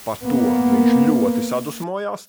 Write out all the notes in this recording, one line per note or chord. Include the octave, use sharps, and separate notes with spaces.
A#3 B3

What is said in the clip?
par to. Viņš ļoti sadusmojās.